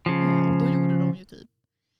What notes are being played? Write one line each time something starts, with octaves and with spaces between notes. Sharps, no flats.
C#3 F3